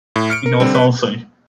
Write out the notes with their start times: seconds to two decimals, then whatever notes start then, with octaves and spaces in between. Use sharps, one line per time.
0.16 A2
0.30 F6 C#7 D7
0.46 A#4
0.60 D3 G3 C4
0.74 B4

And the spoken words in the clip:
em relação ao Sanji.